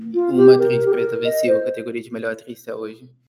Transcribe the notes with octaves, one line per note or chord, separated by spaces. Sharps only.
F4
G4
A#4
G4
A#4
D#5
C5